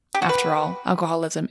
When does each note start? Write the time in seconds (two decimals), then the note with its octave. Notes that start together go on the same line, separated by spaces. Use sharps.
0.14 G4
0.22 F#4
0.29 B4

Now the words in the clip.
After all, alcoholism